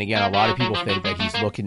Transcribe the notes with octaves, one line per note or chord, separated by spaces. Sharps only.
A#3
G3
F#3
F#3
F3
F#3
G#3
A3
A#3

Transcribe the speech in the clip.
again, a lot of people think that he's looking